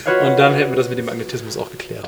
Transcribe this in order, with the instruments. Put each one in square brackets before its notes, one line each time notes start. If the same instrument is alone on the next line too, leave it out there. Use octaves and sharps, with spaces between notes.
[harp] F4 F#4 B4 C#5 D#5 F5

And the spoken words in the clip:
Und dann hätten wir das mit dem Magnetismus auch geklärt.